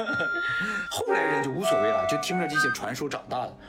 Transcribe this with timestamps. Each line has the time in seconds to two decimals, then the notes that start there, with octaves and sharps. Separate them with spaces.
0.06 F6
1.07 C#4 G4 G#4 A#4
1.63 E5 F#5 D6
2.28 F#5
2.54 D#6 G6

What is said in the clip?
后来人就无所谓了，就听着这些传说长大的。